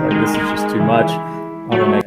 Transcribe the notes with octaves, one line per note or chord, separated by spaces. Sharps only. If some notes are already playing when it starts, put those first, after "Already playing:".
Already playing: D#3 D#4
G#3
G#3
E3 E4
F#3 A3 F#4